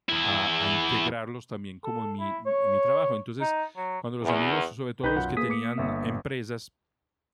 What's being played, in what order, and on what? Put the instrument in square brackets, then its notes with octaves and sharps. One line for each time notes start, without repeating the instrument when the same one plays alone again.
[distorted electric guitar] E2 E4
[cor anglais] A4
E4
C#5
D#4
F#3
[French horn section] E2
[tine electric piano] B1 B5 G6 [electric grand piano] D#4 B4 G5
[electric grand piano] F#2 F4 F#5
[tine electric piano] A#3 D#6 B6 [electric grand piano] G#4 B4
[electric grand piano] D6 C#7
G1 E5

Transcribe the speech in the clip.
a, a integrarlos también como en mi, en mi trabajo. Entonces, cuando los amigos, sobre todo los que tenían empresas,